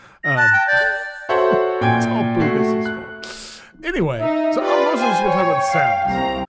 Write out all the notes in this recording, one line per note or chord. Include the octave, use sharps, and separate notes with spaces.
A#6
A5 F#6
G5
D5 G6
F#4 A4 C5 C#5 E5 F#5
A#2 G5 G#5 G#6 D7
A3 F#4 C7
F#6
D#4 E5
F4 G4 B4 D5
C5 G5 G#5
C#5
F5
C2 C4 A#5